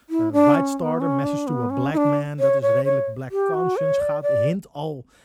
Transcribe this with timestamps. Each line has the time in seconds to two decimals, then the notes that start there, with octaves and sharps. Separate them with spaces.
0.10 E4
0.33 D4
0.55 C#4
0.78 C#4
0.82 B3
1.00 C#4
1.24 D4
1.47 B3
1.70 C#4
1.93 E4
1.97 D4
2.40 C#5
2.62 C#5
2.85 C#5
3.31 G4
3.54 F#4
3.77 C#5
4.00 D5
4.22 D5